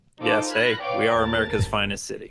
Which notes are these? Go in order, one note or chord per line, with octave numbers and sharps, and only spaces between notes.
D#4 F4 A4 C5 D6
B5 F6 F#6 G#6 A#6
B4 C#5 D5 F5 G5 D6
D#2 A#4 A5 A6
G1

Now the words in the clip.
Yes, hey, we are America's finest city.